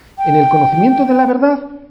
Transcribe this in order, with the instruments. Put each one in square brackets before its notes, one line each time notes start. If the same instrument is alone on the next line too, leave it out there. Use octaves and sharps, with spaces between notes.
[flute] G5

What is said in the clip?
en el conocimiento de la verdad